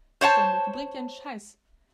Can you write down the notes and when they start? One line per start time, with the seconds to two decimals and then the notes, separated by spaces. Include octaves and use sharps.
0.21 C5 C#5 F#5 A5